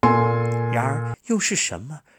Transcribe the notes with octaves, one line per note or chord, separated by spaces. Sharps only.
A#2 A4 G#5 C6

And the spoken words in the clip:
然而，又是什么